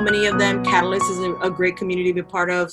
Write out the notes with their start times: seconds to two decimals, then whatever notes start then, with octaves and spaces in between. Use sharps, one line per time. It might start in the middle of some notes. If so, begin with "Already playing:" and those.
Already playing: C#2 G#6
0.09 F#6
0.32 B2 F#3 B3 D#6
0.67 C#6
1.01 C#6